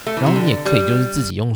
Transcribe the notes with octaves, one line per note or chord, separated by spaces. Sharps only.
A3
E3
C3
D3
G3